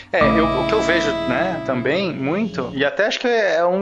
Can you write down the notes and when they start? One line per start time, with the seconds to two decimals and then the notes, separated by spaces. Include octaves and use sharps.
0.21 A#1 C#3 A3 E4 D#5 D6